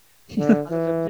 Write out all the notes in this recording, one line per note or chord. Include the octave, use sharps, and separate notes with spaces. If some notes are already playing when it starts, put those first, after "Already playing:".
D3
E3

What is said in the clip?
kalau nggak bisa